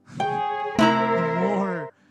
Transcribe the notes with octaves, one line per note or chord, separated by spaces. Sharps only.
G#4 C#5 G5
C3 A3 E4 A#4 C5 E5 A#5